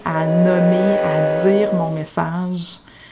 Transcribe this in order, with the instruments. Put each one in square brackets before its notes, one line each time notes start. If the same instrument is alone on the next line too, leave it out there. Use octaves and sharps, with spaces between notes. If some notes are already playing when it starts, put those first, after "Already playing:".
[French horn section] F2 D#3 G4 B4 C#5 D#5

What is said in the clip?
à nommer, à dire mon message,